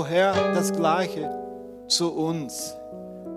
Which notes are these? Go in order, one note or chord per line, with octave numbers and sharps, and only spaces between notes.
G3 G#4 D5